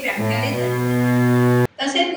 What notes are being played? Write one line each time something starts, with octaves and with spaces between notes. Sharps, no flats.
A2
B2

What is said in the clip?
व्याख्याने झाली आहेत. तसेच